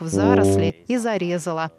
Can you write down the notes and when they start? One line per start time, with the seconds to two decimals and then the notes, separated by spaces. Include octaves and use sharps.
0.13 G2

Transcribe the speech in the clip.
в заросли и зарезала.